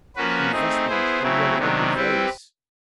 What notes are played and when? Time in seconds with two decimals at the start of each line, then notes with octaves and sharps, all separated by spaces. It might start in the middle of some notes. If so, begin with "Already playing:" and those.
0.16 F3 A#3 C#4 F#4 B4
0.52 A3 C4 D#4 G#4
0.87 B3 E4 G#4 C5
1.22 C#3 F#3 A3 C4 E4
1.58 C3 D#3 F#3 B3 D4
1.94 G3 C4 E4 G4 B4